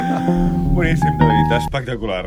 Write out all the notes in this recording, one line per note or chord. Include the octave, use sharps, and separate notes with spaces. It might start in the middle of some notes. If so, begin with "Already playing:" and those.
Already playing: F3 G5
C4
F3
D#2
C#3
D#2
D#2 G#5
D#2 A#5
G#5
D#2